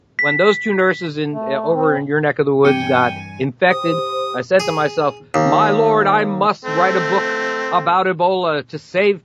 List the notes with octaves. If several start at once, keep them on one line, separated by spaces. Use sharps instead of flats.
B6
A3
C4
G2 E3 C4 G4 G5 G#5 C#7 D#7
G4 C5 D#6
G#4
D#2
A3 C4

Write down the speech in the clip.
when those two nurses in, uh, over in your neck of the woods got infected, I said to myself, my lord, I must write a book about Ebola to save